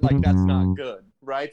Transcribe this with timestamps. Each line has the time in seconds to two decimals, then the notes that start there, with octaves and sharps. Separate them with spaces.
0.03 C3
0.11 C#3
0.18 F2
0.26 F#2